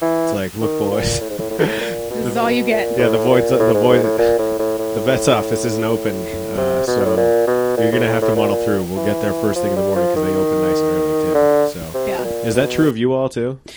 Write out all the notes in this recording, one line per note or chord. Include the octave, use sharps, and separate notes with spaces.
E3
D#3
A#2
A2
G#2
A2
A2
G#2
A2
A#2
B2
C3
B2
A#2
A2
A#2
A2
G#2
G#2
A2
A#2
A2
A2
A2
A2
C3
B2
A2
A#2
B2
A#2
A2
A2
A2
A#2
E3
F3
G3
F3
D#3
D3
C3
B2
A#2
B2